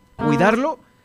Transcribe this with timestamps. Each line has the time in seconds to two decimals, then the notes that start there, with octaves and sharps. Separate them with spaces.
0.19 A#3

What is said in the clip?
cuidarlo,